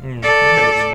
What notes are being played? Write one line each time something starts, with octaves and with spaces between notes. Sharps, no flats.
A4 D5